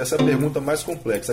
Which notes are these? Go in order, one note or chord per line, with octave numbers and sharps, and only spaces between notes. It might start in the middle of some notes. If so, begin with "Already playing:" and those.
D3 C4